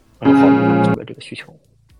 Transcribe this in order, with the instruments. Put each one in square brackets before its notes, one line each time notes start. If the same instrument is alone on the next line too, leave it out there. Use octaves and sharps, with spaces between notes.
[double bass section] A#2 F3 G#3 C#4 [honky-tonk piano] C#3